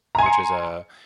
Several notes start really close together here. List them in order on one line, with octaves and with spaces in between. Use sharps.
A#5 G#5 C6 C#7